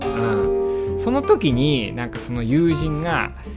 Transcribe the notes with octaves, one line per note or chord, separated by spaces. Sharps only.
A#3 G4 G#4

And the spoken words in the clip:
うん、その時になんかその友人が